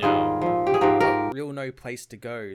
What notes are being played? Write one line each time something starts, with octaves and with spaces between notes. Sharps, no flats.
G#2 D#3 G3 F4 G#4
A#2 F3
G4
G#4
G#2 F3 G4 A#4
G4 A#4